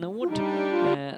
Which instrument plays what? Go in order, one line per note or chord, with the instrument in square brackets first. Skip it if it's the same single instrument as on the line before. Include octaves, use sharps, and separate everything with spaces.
[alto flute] F4
[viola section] G3 D4 G4 [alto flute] D#4
[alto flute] F4